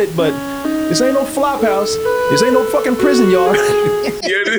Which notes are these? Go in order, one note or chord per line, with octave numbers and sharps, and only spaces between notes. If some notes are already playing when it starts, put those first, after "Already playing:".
C#4
D#4
A4
B4
A4
F#4
G#4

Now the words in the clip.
it, but this ain't no flop house. This ain't no fucking prison yard. Yeah.